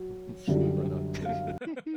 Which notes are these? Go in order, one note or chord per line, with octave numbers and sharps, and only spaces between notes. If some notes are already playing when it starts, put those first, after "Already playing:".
Already playing: F#3
F#2 D3 G3
F5